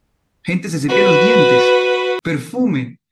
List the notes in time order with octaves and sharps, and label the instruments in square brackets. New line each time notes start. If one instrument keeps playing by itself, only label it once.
[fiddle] F#4 B4